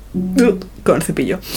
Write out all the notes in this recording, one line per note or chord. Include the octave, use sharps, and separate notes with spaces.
F#3